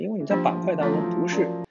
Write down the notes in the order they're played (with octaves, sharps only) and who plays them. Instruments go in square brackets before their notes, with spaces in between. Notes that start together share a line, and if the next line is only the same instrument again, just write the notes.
[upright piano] E3
[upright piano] F3 [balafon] A#3 D4 G4 C5
[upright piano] F3
E3
[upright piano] F3 [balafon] A3 C#4 F4 A4 C#5
[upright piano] F#3
F3
[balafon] C#4 F#4 A#4 D5